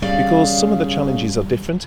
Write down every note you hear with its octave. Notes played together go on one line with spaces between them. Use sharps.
C#3 G3 D5 F5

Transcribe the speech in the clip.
because some of the challenges are different.